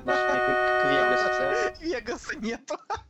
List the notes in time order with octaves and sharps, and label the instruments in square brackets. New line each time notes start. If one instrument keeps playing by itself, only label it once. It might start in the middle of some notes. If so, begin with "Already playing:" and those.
[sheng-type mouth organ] F#4 D#5